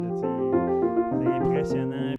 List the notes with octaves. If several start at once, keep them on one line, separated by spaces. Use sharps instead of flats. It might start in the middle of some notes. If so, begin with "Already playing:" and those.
Already playing: F3
G4
C4 A4
G4
F2 F4
G4
A#3 F4
F4
C3 D#4
F4
F3 G4
A#4
C3 A#4
C3